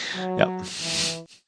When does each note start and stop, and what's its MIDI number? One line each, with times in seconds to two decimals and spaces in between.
0.14 0.67 54
0.80 1.20 52